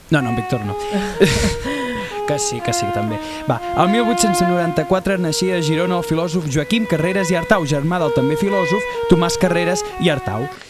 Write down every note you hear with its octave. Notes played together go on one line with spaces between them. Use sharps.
F#4
G#4
A#4
B4
G#4
F4
D#4
F4
A#4
B4
A#4
B4
A#4
G#4
F#4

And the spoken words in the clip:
No, no, en Víctor no. que sí, que sí, també. Va, el 1894 naixia a Girona el filòsof Joaquim Carreras i Artau, germà del també filòsof Tomàs Carreras i Artau.